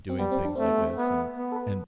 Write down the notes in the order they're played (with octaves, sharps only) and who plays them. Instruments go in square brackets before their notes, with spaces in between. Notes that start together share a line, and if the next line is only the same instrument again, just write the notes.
[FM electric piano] C4
[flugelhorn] G3 [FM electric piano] B3
[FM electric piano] C4
D4
[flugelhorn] A3 [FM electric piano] C4
[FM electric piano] B3
C4
[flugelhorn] B3
B3
[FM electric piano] A4
B4